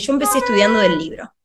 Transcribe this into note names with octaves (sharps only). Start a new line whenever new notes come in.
G#4
C5
B4